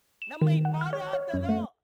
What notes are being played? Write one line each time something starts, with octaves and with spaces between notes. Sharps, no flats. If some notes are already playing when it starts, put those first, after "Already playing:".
E7
D#3
F#5
F6
C#5
C#5
F#2
A3